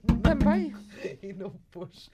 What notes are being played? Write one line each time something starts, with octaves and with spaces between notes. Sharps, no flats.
A#3
A3
G#3